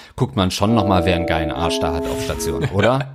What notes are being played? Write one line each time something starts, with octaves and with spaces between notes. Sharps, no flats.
D#4 E4 A#4 D5 E5 F#5
C4 G#4 E5 A5
A#3 E4 G#4